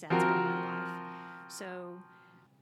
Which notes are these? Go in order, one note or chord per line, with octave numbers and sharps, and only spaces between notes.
F3 C4 F#4 A#4